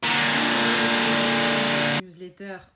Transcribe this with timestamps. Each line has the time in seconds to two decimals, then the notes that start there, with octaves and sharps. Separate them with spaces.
0.03 A#2 D3